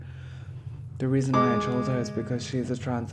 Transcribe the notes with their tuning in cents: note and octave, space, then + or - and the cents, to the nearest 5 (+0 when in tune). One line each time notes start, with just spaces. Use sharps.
G#3 +0 D6 +0